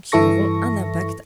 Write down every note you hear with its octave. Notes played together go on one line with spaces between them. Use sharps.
G2 E3 E4 A4 C#6 A#6